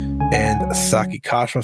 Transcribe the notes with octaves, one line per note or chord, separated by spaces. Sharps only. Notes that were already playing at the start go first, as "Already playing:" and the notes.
Already playing: C#2 C#4
D3 G#5
F#5
G#5
F#3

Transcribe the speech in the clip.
and Saki Kashima.